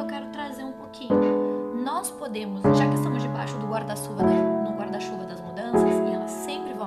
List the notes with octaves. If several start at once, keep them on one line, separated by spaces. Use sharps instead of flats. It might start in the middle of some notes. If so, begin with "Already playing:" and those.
Already playing: A3 E4
G#3 B3 D4
C#3 G#3 D4 G#4
F#3 A3 E4
F#3 A3 E4 G#4